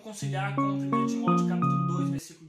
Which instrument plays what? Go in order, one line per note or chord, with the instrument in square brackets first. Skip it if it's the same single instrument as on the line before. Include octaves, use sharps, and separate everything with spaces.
[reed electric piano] C#3
C#4 C#6
A#3 C#6
F3 D#6
C#3 D#6
C#4